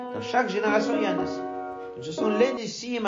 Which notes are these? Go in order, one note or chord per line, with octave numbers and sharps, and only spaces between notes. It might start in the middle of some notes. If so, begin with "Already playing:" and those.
Already playing: B3
B4
A#4
C#4 A#4
B4
D#4 A#4
A#4
F#4
D#4 F#4